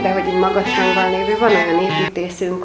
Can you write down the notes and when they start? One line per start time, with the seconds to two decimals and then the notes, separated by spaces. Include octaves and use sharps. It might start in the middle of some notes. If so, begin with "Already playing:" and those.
Already playing: G4
0.25 G#4
0.66 B3 A4
0.73 C4
0.80 B3
1.49 A3 G#4
1.90 D#3